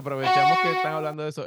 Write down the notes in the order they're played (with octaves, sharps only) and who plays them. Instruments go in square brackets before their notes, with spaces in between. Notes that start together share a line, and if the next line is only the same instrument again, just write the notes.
[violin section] F#4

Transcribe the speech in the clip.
Aprovechemos que están hablando de eso.